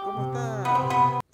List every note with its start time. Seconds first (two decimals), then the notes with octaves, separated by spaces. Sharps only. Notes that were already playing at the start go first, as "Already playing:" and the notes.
Already playing: G4
0.14 C3
0.65 B3
0.75 C3 C4
0.90 B3